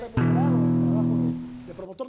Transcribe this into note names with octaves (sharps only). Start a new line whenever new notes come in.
B2 E3